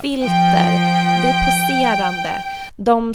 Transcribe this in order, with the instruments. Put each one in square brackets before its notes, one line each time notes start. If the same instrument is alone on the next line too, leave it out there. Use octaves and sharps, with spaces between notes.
[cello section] F3 [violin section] G5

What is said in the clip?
filter, det är poserande. De